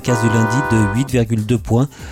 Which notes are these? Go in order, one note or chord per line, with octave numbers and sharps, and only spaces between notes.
D#4 F4 G4 B4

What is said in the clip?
case du lundi de 8,2 points.